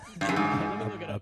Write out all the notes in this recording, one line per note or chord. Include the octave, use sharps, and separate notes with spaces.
G2
F#2
G#2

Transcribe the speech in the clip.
It, uh, let me look it up.